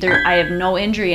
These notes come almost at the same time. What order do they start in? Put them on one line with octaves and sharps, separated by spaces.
B6 G6 G#6